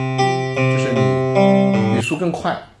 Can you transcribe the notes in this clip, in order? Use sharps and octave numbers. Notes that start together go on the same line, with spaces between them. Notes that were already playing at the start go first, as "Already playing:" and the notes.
Already playing: C3
G4
C3
C3
G3
A2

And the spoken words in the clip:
嗯，就是你语速更快，